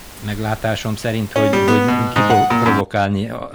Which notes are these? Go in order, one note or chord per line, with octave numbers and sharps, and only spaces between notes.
C#4
G3
B3
B2
G#2
F#5
A#2
F#2